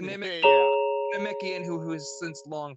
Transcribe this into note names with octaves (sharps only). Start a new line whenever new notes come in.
G#4 C#5 A#5 E7 F7